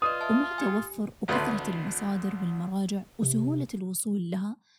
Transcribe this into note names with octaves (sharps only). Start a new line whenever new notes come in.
F4 B4 D5 D#5 D#6
E5 A5
G4 G#5
G#1 D2 A3 B4 C6
C3